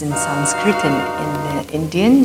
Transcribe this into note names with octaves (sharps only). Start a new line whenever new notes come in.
G2 D#4 F#4 F5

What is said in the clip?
in Sanskrit in, in uh, Indian,